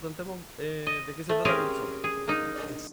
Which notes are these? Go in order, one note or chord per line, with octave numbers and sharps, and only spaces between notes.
D#5
A3
C4 C#4 G4 G#4 A#4
G#4
A#3 D#4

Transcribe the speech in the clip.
contemos eh, de qué se trata Midsommar. It's